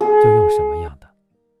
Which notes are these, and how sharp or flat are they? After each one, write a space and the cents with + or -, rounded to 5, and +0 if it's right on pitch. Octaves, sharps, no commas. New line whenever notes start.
G#4 +30